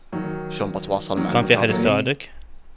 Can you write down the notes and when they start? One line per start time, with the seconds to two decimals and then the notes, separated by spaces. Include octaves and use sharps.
0.13 D#3 F#3
1.17 D#3 F#3
1.69 F#3 A#3